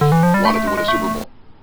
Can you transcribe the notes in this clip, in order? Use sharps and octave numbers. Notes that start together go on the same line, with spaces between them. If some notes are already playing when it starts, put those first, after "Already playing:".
D3
E3
F3
G3
A3
A3
G#3
G#3
A3